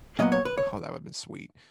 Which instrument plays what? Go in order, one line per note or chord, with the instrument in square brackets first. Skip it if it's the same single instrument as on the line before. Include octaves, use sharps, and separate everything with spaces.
[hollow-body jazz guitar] A#2 F#3 B3 D#5
C#5
B4
C#5